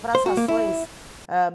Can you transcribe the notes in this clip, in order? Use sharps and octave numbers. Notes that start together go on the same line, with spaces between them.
C5
F#4
A#3
E4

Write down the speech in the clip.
para as rações, uh,